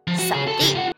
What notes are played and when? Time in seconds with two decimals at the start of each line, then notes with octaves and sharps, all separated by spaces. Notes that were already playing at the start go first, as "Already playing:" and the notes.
0.07 F3
0.19 F#4
0.34 G#4 C#5
0.47 A4
0.61 C#3 G4
0.75 F4 F#5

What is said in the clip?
扫地、